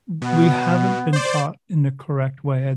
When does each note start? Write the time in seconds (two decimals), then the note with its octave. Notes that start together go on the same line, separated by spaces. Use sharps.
0.22 B2 B3
1.13 C5 D5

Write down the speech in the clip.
we haven't been taught in the correct way.